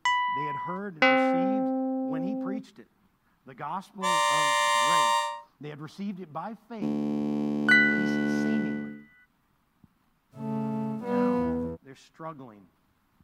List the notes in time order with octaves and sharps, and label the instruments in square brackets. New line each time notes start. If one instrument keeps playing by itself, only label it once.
[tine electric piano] B5
C4
[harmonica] D5 A#5 C6
[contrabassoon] D2
[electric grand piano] F#6 B6
[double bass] C#3 A3
G3 B3
E2